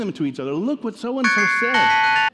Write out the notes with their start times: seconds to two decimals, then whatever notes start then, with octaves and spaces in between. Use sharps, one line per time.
1.24 C#6 F#6 G#6 A6 C#7 D7
1.38 G#6 C7 C#7
1.74 A5 F#6 A#6 C#7 F#7 G7
1.90 B6 D#7
2.04 F#6 D#7
2.16 A6 F7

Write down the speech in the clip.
them to each other. Look what so and so said.